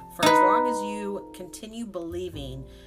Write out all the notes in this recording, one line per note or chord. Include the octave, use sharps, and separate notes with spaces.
D#4 B4